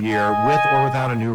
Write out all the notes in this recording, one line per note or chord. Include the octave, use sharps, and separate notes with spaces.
D#5 G#5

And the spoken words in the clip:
year, with or without a new